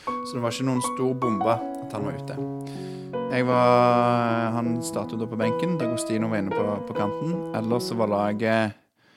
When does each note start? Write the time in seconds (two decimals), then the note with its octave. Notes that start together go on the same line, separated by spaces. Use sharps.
0.07 B3 C#6
0.46 B3
0.75 B5
0.84 B3 C#6
1.22 E4 C#6
1.41 F#5
1.60 C#4
1.98 C#3
2.37 C#3
2.75 F#3
3.13 A#3 B4
3.51 F#3 B4
3.90 B2
4.28 E4
4.65 E3
5.03 B3
5.42 E3 B4
5.80 E4 D#5
6.19 E3
6.51 A#4
6.57 A#3 B4
6.95 E3 B4
7.33 E3
7.71 F#3